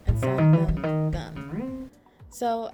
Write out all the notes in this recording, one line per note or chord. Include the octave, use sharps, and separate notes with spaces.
A2
C3
D#3
E3
D#3
C#3
D#3
D#3
C#3
C4